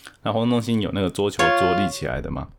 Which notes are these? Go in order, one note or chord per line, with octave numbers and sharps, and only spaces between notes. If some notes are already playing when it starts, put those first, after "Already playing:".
F4 C#5